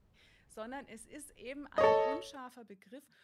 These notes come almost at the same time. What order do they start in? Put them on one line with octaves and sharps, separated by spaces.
D#5 C#5 A4